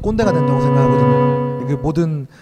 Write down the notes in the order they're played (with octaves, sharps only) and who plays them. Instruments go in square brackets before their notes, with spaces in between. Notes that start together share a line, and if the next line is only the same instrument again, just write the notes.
[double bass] C#3 B3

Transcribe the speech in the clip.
꼰대가 된다고 생각하거든요. 그 모든